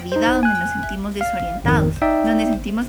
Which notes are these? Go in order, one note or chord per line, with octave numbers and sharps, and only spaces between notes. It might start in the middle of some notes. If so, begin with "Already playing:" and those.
D#4 C5
G#5 F#6
F5
G#1 F2 D#3
D#4 D5 E5 G5